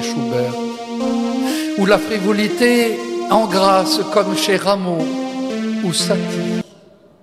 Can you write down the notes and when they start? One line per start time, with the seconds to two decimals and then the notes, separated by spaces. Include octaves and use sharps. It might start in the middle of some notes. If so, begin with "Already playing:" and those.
Already playing: A#3
0.50 A#3
1.00 C4
1.50 D#4
2.50 F4
2.99 F4
3.50 D#4
4.99 C4
5.50 A3
6.00 F3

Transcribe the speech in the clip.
Schubert, ou la frivolité en grâce, comme chez Rameau ou Satie.